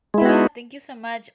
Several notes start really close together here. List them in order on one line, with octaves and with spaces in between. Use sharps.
G#3 E4 B3 F#4 D#4